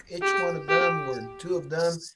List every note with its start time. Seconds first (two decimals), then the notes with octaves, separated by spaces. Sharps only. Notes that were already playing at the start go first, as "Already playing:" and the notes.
0.22 G4
0.69 G4